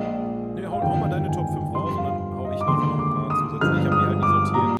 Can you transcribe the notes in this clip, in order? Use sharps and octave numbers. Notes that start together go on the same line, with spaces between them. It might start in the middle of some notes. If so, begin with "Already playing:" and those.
Already playing: A#1 A#2 G#3 D#5
F5
G1 F2 D#3 G#3 G5
G#5
G1 F2 D3 G3 C6
F5
D#5
D6
D#2 D3 G#3 C6
D6
D#6
G1 G2 F3 G#3 F6
D#6
D6
A#2 G3 A#5